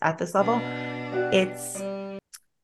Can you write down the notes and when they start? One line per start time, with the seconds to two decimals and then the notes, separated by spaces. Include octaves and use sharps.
0.37 B2 C#4 D4
1.12 F#4 G4 D5
1.75 G3 D5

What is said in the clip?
at this level. It's